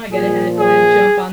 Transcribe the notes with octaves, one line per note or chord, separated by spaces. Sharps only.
A#2 F3 G#4
G#4